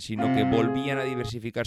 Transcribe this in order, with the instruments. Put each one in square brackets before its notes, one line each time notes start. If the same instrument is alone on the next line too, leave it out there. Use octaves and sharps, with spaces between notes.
[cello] C3 [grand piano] F4
[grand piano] F4
G#4
G#4
G#4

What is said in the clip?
sino que volvían a diversificar